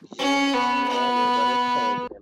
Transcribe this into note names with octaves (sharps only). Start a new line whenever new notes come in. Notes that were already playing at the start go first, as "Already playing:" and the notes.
C#4
B3
B3